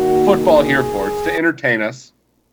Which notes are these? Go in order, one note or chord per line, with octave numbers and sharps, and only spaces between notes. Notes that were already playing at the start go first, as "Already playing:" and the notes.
Already playing: D#3 A#3 F#4
G#4